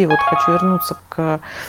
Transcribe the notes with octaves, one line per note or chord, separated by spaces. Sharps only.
G#5
C#6
F5
D#6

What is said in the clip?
И вот хочу вернуться к,